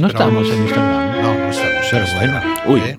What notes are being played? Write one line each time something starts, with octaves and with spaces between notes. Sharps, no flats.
A3 E4
C#4
C#4 F4
C5 G5
G5
E4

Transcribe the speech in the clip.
No pero estamos vamos, en Instagram. No, no estamos Pero en Instagram. Uy, ¿eh?